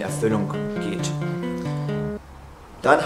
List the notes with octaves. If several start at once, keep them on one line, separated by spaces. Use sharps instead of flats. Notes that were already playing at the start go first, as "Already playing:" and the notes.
D3
D3
G#3
F3
D3
F3
B3
D3
G#3